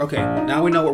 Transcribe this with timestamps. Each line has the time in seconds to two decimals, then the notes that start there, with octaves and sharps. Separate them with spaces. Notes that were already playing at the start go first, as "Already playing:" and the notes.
0.17 A#1
0.37 D#4
0.72 E6